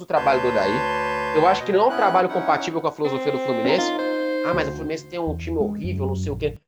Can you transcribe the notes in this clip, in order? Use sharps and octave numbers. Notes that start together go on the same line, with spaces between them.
D2 B4 C#5 A5 C6 G6
B2 D#5
B3 C#4 E4 F#6
C#4 D#4 E4 F#5
C4
C#4 A#4
D#4 F4
C5
D2
E2
G#3
F#2
A#1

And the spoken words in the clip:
do trabalho do Odair. Eu acho que não é um trabalho compatível com a filosofia do Fluminense. Ah, mas o Fluminense tem um time horrível, não sei o quê.